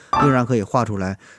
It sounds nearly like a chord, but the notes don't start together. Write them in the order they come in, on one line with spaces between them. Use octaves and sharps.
D6 A5 E6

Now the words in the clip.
仍然可以画出来